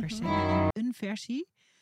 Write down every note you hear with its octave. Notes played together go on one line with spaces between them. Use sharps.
F#2 D#3 F#3 E4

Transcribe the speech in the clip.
per se, maar in een versie